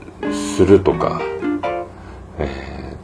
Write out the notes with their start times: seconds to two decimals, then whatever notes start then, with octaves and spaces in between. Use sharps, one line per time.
0.23 G#3 D4 G#4
0.91 E2 F#4
1.19 G4 A#4
1.40 D4 F4 G#4
1.63 F4 A4 C5 D5 F5 B5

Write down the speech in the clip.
するとか、えー